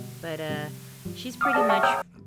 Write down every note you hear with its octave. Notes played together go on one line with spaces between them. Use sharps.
F#5 D6 D#6 F6
G#4 D5 A5 A#6
E5 F#5 A5 C#6 F6
C#5 G5 A#5 D#6 E6 G6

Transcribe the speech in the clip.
But uh, she's pretty much